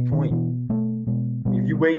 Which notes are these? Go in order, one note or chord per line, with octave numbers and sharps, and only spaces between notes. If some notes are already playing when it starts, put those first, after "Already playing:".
Already playing: B2
D#3
B2 E3
B2 A3
B2 G#3
B2 G3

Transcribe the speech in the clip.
point, if you wait